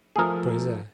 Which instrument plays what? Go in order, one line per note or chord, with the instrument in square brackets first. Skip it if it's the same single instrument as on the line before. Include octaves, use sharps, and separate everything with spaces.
[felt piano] F3 A3 [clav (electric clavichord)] G#4 A#4